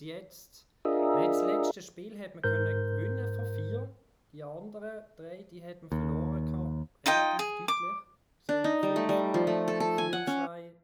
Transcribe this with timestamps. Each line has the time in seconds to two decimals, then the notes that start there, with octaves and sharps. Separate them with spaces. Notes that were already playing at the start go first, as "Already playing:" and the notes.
0.85 D4 F4 G#4 A#4 D#5 E5
2.44 G#2 A#4 C5 G6
5.92 D#2
7.06 D#4 F4 D#5 G5
7.39 G#4
7.68 D6
8.49 D4
8.64 D#4
8.83 G3
8.96 A3
9.09 G3
9.34 F3
9.47 A3
9.68 A4
9.80 A4
9.98 G#5
10.13 F#5
10.27 C#4